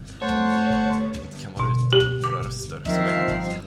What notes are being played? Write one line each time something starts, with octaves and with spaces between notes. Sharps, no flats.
A3 C5 C#5 F#5 A5
B2
G4
D6
D#3 F3 C4 E5 C7